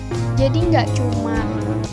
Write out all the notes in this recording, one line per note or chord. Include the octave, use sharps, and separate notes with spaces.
A#2
A2
G#2
G2
G#2
A2
G#2
A2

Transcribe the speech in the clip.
Jadi nggak cuma